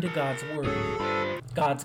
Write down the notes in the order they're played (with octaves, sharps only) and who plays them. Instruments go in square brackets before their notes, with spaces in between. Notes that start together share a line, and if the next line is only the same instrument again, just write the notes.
[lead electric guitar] A#4 A5
[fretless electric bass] D1 G#2 C#4 [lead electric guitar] F#4 C#5 [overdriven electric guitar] G#4 [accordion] A4
[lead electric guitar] D2 F4 [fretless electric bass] G2 [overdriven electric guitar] C5 B5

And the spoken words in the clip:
to God's word, God's